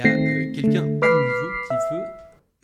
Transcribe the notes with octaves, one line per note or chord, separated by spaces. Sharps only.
D#3 A3 C4 A#6 C7
D3 A3
B4 D6 F6 B6 C7
E5